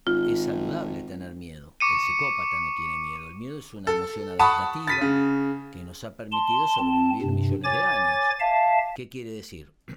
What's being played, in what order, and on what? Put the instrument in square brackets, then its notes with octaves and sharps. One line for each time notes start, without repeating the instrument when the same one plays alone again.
[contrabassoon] G#1 [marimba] F4
[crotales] C#6 D6 C#7 D#7
[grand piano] A4
F#5 A5 B5 C#6 D#6
A6 B6 D#7
C#3
[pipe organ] A5 C6
C4 A5
G2 C3
C#5 G#5 D6 A6
E5 F5 A5